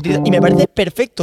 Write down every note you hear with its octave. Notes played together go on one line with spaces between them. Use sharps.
D3
F3
G3
D3 F3